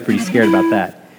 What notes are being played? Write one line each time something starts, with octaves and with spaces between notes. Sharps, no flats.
B3
A#3
F#3
C4
E4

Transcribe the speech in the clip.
pretty scared about that.